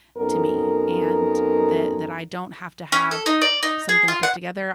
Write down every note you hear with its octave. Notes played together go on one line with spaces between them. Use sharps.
F#2 B3 C4 D#4 A4 A#4
C#4
A4
D#4
D5
D#4
G#4
F4
F#5